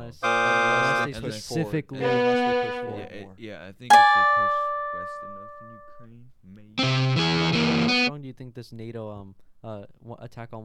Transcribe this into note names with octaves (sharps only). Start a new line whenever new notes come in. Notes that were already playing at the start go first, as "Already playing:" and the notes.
A#2 C5 F5 D6 D#6 G6
B3
D5 G#5
C3 C4
E3 G#4
E3 A#3
B3